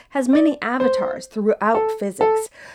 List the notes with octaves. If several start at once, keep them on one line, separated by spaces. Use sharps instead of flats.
D5
C5
A4
A4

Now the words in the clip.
has many avatars throughout physics.